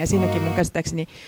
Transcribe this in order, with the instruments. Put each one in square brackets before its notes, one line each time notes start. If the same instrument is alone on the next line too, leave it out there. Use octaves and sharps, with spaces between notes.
[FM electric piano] G2 [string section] A#3 D#4 F#4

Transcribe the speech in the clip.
Ja siinäkin mun käsittääkseni